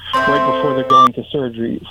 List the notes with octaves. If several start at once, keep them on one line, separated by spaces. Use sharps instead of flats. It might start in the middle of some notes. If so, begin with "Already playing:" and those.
C4 A4 E5 C6
D6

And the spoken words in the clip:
right before they're going to surgery.